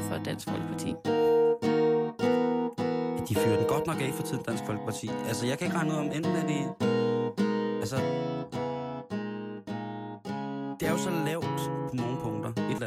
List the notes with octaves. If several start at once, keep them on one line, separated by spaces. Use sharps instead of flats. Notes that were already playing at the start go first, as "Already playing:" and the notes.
Already playing: G#2 E3 B3 D#4
G#2 E3 B3 D#4
D#3 A#3 D#4 F#4 A#4
D#3 A#3 D#4 F#4 A#4
E3 B3 F#4 A#4
E3 B3 F#4 A#4
E3 G#3 D#4 F#4 A#4
E3 G#3 D#4 F#4 A#4
C#3 G#3 B3 D#4
C#3 G#3 B3 D#4
D#3 F#3 A#3 E4
D#3 F#3 A#3 E4
B2 G#3 D#4 A#4
B2 G#3 D#4 A#4
E2 C#3 E3 B3 E4
E2 C#3 E3 B3 E4
A#2 G#3 D#4
A#2 G#3 D#4
C#3 G#3 C#4 G#4
C#3 G#3 C#4 G#4
D#2 C#3 E3
D#2 C#3 E3
D#3 G#3 D#4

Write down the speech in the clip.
for Dansk Folkeparti. At de fyrer den godt nok af for tiden, Dansk Folkeparti. Altså, jeg kan ikke regne ud om, enten er det... Altså, det er jo så lavt på nogle punkter, et eller